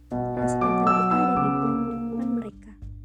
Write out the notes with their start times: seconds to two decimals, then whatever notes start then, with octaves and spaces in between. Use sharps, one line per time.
0.11 B2
0.37 B2
0.61 F#3 D6
0.86 F#3 E6
1.11 B3 E6
1.36 C#3 D6
1.63 A#3
1.88 A#3
2.13 A#3